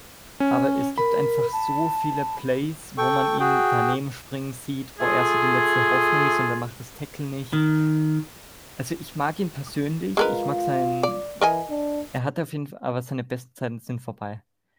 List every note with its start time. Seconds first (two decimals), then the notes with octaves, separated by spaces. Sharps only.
0.40 C#4
0.98 A#4 B5
1.52 A5
2.98 A4 G5 C#6
3.40 F#4 G#4 G5
5.00 A3 F4 G#4
7.53 D#3
10.17 G#3 F4 A#4 B4
11.03 D5
11.41 E3 A#4 D#5 G#5
11.70 D4